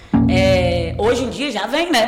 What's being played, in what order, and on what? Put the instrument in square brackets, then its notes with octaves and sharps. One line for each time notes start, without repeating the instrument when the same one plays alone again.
[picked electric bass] E1 A#1 A#3 C#4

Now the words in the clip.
é, hoje em dia já vem, né?